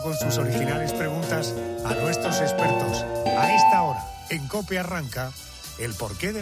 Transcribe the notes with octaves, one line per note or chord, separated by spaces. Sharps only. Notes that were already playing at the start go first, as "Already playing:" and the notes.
Already playing: D#5
A#2
A#3
F#3
A#2
A#2
A#3 E5
F#3 G5
A#2 A5
A#2
B3 G5
A5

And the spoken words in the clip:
con sus originales preguntas a nuestros expertos. A esta hora, en COPE arranca el porqué de